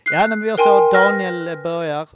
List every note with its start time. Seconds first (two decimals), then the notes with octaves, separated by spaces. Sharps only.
0.06 F#6 C7
0.58 A#4 G5 G#5 C6
0.94 B4 F6 A#6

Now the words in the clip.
Ja, men vi gör så. Daniel börjar.